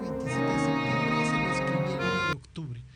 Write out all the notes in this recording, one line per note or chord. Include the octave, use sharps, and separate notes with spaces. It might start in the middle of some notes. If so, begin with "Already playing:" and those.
Already playing: F#2 A3 C4
C3 D#3 F#3 A#3 C#4 D#4
C3 D#3 A#3
C#3 F#3 C4
F#2 F3 A#3 F4